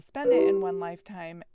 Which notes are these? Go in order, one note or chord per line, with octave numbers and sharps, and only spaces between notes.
B4
E4
G4